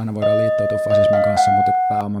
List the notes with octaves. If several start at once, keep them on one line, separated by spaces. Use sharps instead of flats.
D#5
D#5
F5
F#5